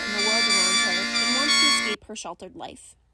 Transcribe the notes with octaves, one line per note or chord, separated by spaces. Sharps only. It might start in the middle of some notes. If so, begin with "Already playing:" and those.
Already playing: A#3 D4 F4
D6
D6
D6
C#6